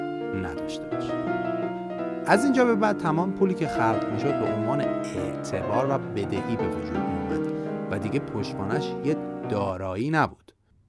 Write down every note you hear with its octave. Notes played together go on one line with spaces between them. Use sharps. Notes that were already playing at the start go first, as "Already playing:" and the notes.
Already playing: D3 F4 F5
A#3
D#4
B2 E4 E5
D#4 D#5
F#3 F4 F5
E4 E5
F#3 F4 F5
D#5
B3 E4 E5
G2 F4 F5
D3
G3
A#3
F5
C2 E4 E5
D#4 D#5
B2
F5
E4 E5
G#3 E4 E5
C#2 D#4 D#5
C#2 D4 D5
B2 C#5
C5
C#4 C#5
F3
D#2
B3 B4
D#2 A3 A4
C#3 G3 G4
D#3
G#3
C#2
C3
F#3 A#3 F#4
D4
B2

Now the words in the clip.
نداشته باشه. از اینجا به بعد تمام پولی که خلق می‌شد به عنوان اعتبار و بدهی به وجود می اومد و دیگه پشتوانش یه دارایی نبود.